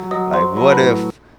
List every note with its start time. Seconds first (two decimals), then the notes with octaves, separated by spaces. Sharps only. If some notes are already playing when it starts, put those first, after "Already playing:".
Already playing: F#3
0.11 F#3 D#5 D#6
0.33 F#3 C5 C6
0.56 F#3 B5
0.64 A5
0.72 B4 B5
0.79 A2